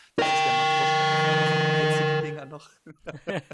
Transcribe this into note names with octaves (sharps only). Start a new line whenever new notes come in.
A#4 G5